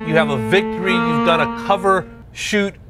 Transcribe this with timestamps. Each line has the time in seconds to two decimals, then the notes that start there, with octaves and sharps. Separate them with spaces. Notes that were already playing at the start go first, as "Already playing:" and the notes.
Already playing: A3
0.83 A#3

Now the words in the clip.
You have a victory. You've done a cover shoot